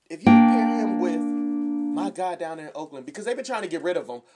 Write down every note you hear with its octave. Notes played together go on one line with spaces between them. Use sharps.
A#3 D4 G5